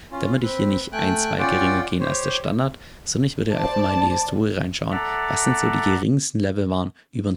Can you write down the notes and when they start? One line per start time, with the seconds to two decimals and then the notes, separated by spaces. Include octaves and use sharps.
0.11 C#4 F4
0.43 C4 B4
0.92 A3 G5 G#5 F#6
1.38 C#4 F4 D5 F#5 G5
2.00 G4 C5 C#5
3.49 C5 D5 A5
4.92 A4 D5 E5 F#5 A#5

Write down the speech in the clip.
dann würde ich hier nicht ein, zwei geringer gehen als der Standard, sondern ich würde einfach mal in die Historie reinschauen, was denn so die geringsten Level waren über den